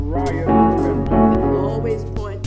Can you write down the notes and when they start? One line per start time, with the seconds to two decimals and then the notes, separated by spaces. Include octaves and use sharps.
0.15 C#3
0.46 E3 A3 C#4 F#4
0.78 C#3
1.11 E3 A3 C#4 F#4
1.43 C#3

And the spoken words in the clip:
riot prevention. We could always point